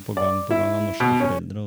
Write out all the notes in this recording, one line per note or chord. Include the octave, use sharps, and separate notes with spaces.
D5
E4
B2
C#4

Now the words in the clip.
på gang på gang av norske foreldre,